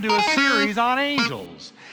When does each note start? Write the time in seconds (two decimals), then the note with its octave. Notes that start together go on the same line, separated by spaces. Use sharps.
0.09 A#4
0.19 G#4
0.27 D#4
0.38 C#4
1.19 A#3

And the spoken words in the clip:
do a series on angels.